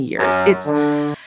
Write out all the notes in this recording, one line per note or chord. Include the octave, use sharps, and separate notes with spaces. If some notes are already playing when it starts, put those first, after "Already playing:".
F#2
D3